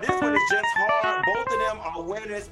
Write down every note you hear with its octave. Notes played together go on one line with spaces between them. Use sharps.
F#4
D4
B5
G5
A#5
A5
D5
F#4
A#5
A#4
C5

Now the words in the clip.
This one is just hard. Both of them are winners.